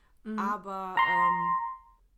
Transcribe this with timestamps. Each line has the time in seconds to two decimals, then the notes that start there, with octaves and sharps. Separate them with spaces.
0.97 A#5 C6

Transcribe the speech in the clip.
Mhm. Aber ähm,